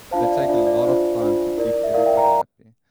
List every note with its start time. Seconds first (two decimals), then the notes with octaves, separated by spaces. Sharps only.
0.11 D4 F4 C5 F5 A5
0.23 D5 F5
0.36 E5
0.48 D4 F4 C5 D5
0.67 D5
0.85 D4 F4 C5
1.21 D4 F4 C5
1.58 E4 A#4 D5
1.83 E5
1.94 E4 A#4 D5 F5
2.05 E5 G5
2.17 G5 A#5